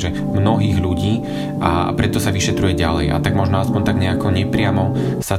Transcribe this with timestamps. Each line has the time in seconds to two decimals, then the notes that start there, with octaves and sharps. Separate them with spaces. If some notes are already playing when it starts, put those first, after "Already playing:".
Already playing: D3 G3 C4
0.26 D3 G3 C4
0.69 D3 G3 C4
1.12 D3 G3 C4
1.55 F#2 D3 F3 A3
1.97 F#2 D3 F3 A3
2.40 F#2 D3 F3 A3
2.82 F#2 D3 F3 A3
3.25 C3 D#3 G#3 C#4
3.67 C3 D#3 G#3 C#4
4.10 C3 D#3 G#3 C#4
4.52 C3 D#3 G#3 C#4
4.95 C#3 F#3 A3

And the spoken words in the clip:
že mnohých ľudí a preto sa vyšetruje ďalej. A tak možno aspoň tak nejako nepriamo sa